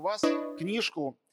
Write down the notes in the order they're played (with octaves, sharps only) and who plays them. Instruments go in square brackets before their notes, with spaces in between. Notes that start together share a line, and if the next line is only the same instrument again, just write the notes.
[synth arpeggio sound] D4 E4 B4 C#5 D#5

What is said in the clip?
вас книжку